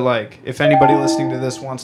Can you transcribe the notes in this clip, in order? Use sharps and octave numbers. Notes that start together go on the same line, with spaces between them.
D#5
G5
A5
E4